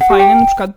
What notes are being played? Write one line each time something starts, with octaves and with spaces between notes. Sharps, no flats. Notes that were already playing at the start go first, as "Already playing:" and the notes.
F#5
G4
G5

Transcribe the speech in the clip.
fajne, na przykład